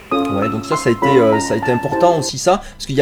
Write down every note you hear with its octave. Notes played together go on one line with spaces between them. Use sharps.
C#4 F4 A4 C#5 D#6
E6
C6
C#4 F4 A4 C#5 B5
A#5
A5
E4 G4 C5 A5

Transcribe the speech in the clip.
Ouais, donc ça, ça a été, ça a été important aussi ça, parce qu'il y